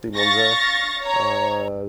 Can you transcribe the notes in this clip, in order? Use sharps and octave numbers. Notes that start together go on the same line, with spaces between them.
F5 C#6 A6 A#6
C#5 A#5